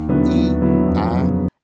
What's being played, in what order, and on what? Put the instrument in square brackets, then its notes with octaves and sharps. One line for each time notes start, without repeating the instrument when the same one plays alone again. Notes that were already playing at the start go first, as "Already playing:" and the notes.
Already playing: [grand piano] D#2
D3 F#3 B3 E4
D#2
D3 F#3 B3 E4
F2
C#3 F#3 B3